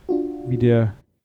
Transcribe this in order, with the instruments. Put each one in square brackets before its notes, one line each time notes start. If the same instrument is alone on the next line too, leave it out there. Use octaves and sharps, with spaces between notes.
[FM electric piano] D4 F4 F#4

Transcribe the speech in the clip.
wie der